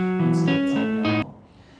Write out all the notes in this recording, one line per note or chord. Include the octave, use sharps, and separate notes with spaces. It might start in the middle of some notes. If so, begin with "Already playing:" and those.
Already playing: F#3
E3
C#4
A3
A2 D#4